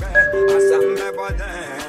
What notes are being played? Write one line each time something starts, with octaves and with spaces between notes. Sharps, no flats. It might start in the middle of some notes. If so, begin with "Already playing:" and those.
D5 G#6
G4
G4
B4